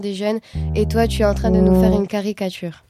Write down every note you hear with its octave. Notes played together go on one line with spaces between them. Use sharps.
D#2
C2
F#3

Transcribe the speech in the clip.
des jeunes et toi, tu es en train de nous faire une caricature.